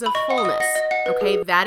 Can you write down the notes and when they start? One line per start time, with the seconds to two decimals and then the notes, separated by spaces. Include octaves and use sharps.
0.06 B5
0.15 D#5 C#6
0.30 F#5
0.38 D#6
0.45 D#5
0.60 F#5 A#6
0.75 D#5
0.91 F#5
1.06 B4
1.21 G#4